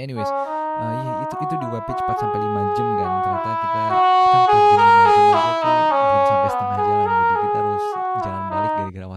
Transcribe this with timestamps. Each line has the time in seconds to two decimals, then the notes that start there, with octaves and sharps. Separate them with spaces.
0.17 C#4
0.46 D#4
1.03 D#4
1.32 F#4
1.61 E4
1.90 F#4
2.18 G#4
3.04 F#4
3.33 E4
3.90 F#4
4.48 G#4
4.77 A#4
5.06 G#4
5.34 E4
5.63 D#4
5.91 C#4
6.49 B3
6.77 G#4
7.06 A#4
7.35 G#4
7.92 F#4
8.21 E4
8.51 D#4